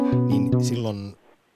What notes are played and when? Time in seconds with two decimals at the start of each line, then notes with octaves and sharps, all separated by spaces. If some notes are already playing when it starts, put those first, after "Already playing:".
Already playing: B3 C#4
0.12 B2
0.32 C#4
0.52 B2